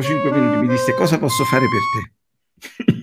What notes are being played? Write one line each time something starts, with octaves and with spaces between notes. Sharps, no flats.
C#5
D4
C5
C6
C#6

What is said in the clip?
cinque minuti mi disse cosa posso fare per te?